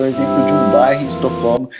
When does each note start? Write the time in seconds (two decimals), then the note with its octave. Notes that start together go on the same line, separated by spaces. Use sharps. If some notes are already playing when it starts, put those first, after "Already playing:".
0.12 G2 G3 C4 E4 E5
0.99 F2 E3 A#3 F4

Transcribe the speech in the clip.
é o exemplo de um bairro em Estocolmo.